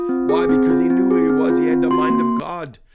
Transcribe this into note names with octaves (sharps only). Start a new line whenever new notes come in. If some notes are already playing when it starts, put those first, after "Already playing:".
Already playing: F4 D#6
C4
G#4
C4
F4
C4
G#4
C4
F4
C4
F#4 C6
A#3